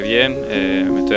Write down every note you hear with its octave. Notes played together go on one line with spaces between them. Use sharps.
C#4 C#5
F4
G#4
C#4
C#4
F4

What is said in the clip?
bien, eh, me estoy